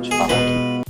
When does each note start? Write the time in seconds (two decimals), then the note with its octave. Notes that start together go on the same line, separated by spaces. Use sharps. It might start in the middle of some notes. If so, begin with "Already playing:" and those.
Already playing: B2 G#3 B3 F4
0.11 G#4
0.29 B2 G#3 B3 F4 B4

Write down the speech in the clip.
de falar aqui,